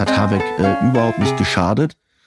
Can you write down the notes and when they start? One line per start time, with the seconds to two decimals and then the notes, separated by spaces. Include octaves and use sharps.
0.06 G#3 C4 D#5
0.36 B3 A4
0.64 C#4 F5
0.95 E4 F4
1.21 C3 G#4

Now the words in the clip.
hat Habeck äh, überhaupt nicht geschadet.